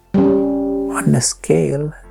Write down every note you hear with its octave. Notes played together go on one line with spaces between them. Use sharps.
G3 C#4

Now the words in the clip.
on a scale